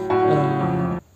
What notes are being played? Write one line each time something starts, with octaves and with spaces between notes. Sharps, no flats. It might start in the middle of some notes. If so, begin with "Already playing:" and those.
Already playing: A2 F#3
A2 F#4
F#3
F2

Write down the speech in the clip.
uh,